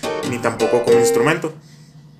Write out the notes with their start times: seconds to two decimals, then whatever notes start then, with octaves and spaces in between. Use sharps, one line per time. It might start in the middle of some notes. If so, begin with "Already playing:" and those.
0.03 F#3 D#4 F#4 G4 A4 A#4
0.23 A2 C3 D#3
0.60 F4 B4 D5 E5
0.87 C4 A#4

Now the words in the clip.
ni tampoco como instrumento.